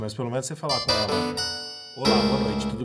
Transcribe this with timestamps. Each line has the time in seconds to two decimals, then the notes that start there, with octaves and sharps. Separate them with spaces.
0.69 D5 C6
0.89 D#4 B4 C5 D5
1.09 D3 B3
1.37 F#5 A#5
2.05 C#2 A3 A#4 C5